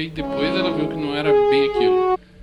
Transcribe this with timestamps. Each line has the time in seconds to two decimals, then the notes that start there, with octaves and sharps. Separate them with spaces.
0.18 F#2 E3 G#3 C#4
0.71 G#4
1.23 G#4
1.75 F#4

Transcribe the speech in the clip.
e depois ela viu que não era bem aquilo.